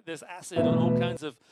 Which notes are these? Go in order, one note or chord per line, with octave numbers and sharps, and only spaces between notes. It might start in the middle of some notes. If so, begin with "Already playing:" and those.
E2 B2 A3 B4 E5